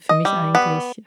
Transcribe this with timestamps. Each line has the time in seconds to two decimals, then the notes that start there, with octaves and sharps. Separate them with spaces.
0.09 D#5
0.25 G3
0.55 B3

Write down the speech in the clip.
für mich eigentlich,